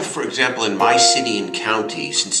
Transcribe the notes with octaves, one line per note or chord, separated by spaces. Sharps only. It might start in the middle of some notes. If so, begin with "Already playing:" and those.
F4 A#4 F5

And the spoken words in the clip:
for example, in my city and county, since